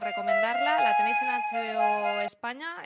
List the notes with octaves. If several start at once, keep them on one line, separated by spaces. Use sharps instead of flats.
F5
E5
F5
G#5
F5
G#5
F5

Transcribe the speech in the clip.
recomendarla. La tenéis en HBO España,